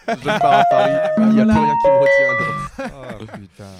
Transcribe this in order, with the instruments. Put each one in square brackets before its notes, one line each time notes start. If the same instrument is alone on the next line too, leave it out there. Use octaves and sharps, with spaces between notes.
[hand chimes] F5
D#5
A3
A#5
C#5
B6
D6